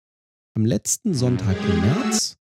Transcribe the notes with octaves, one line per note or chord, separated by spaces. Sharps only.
F#2
G#3 G4 G#4
A3 F#4 E6